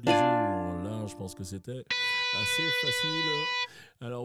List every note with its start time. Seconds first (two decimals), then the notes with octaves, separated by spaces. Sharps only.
0.07 D4 F4 D5 G#5
1.91 B4 B5